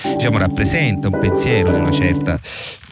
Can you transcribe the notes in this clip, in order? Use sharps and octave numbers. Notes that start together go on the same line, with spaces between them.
D3 G3 C#4 E4 G5
D3 G3 C#4 E4
D3 G3 C#4 E4 B4
A4
G4
A4
D3 G3 C#4 E4 B4